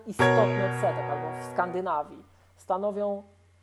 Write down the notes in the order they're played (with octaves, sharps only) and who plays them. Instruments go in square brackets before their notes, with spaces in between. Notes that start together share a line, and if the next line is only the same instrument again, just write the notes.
[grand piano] B2 A#4 C#5 G#6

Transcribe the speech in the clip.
istotny odsetek albo w Skandynawii stanowią